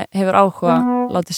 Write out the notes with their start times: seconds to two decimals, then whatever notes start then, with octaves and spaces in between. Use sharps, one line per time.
0.66 B3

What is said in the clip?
hefur áhuga látið